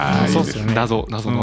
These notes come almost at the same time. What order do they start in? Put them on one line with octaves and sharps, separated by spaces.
C#3 F#3 A2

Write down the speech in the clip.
そうっすよね。謎謎の。